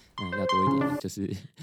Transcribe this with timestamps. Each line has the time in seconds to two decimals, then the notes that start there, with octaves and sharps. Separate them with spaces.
0.18 C6
0.32 C5
0.49 C6
0.67 C#3
0.81 D4